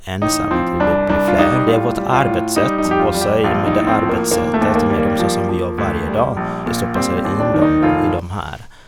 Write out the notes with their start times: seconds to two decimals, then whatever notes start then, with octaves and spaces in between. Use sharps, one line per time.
0.22 A1 D#4
0.51 F3 C4
0.80 C2 D4
1.09 C2 D4
1.28 F4
1.38 G3 D#4
1.68 A2 F4
1.97 G3
2.12 F4
2.26 A2
2.56 G3 D#4
2.78 D#4
2.85 F2
2.91 G4
2.99 F4
3.14 G3
3.21 G4
3.44 A#1 F4
3.66 D#4
3.73 A2
3.87 C4
4.02 F3
4.09 A#3
4.31 D#2 A#3
4.54 A3
4.61 D#2
4.76 A#3
4.90 G3
4.98 A#3
5.20 F3
5.49 F3
5.78 D2
6.07 G3
6.37 A#1
6.66 A#2
6.95 G3 C4
7.17 C4
7.25 D#2
7.40 D4
7.54 D#3
7.61 D#4
7.83 F1 F4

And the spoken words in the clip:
ensamma, att vi blir fler. Det är vårt arbetssätt och så är det med det arbetssättet, med de som vi gör varje dag, så passar det in dem då i de här